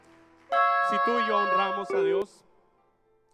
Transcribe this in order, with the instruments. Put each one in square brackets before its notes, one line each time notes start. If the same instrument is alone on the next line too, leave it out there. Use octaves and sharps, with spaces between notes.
[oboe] C#5 [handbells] F5 E6 G#6
[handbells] G4 B4